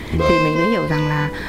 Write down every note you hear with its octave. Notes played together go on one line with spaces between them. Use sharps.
C5
C5
B4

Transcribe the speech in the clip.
vâng. thì mình mới hiểu rằng là